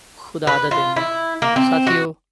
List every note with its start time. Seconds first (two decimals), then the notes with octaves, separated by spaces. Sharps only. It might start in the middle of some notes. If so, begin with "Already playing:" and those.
0.47 B4
0.71 F4
0.96 E4
1.42 A#3
1.56 C4
1.87 F#4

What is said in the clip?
ਖੁਦਾ ਦਾ ਦਿਨ ਨੇ ਸਾਥੀਓ